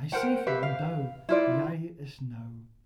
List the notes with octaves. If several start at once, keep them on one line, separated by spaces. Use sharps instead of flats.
A#4 C5 F#5 G5
G4 B4 E5 F5
F5
E4 F4 D5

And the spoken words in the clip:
Hy sê vir jou, onthou, jy is nou